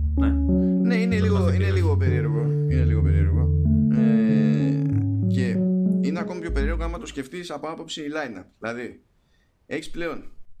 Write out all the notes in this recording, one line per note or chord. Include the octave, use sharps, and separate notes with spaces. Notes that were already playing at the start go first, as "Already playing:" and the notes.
Already playing: D2
C#4
F#3
F#3
F#2
F#2
F#2
D3
D3
E2
E2
D3
A3
A3
D3
C#4
G#2
F#3
F#3
G#3
G#3
A1